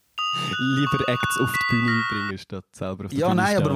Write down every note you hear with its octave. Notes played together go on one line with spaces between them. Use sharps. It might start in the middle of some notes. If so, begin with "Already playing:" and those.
D#6 F7
F#6
C#6
F#6
C#6 B6
F6 A#6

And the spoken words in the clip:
lieber Acts auf die Bühne bringen, statt selber auf die Ja, Bühne nein, stehen, aber